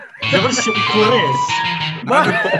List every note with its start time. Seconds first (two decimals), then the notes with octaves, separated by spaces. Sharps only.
0.23 A2 C#6
0.55 D6
0.76 A2
0.86 A#2 C6
1.18 B5
1.50 E3 A#5
1.65 F3
1.81 D#3